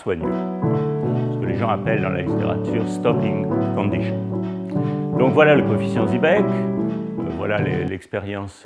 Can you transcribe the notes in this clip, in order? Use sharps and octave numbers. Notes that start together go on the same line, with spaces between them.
F#3 B3 E4
D3 A3 E4
B2 A3 D4
A2 G3 B3 D4
D3 F#3 C#4
A2 F#3 A3 D4
F#3 B3 D4
D3 F#3 A3 C#4
A2 F#3 B3 E4
A2 F#3 C#4
F#3 C#4 E4
D3 G3 D4
D3 F#3 C#4 E4
A2 G3 C#4
F#3 B3 E4
B2 G3 C#4 E4
E3 A3 E4
E3 B3 E4
D3 F#3 B3 D4